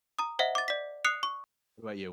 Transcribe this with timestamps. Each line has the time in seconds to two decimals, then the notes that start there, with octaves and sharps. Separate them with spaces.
0.19 A#5 D#6
0.39 C5 D#5 E5 F#5
0.55 D6 A6
0.68 D5 B6
1.04 D#6 F#6 C7 C#7 F7
1.23 C#6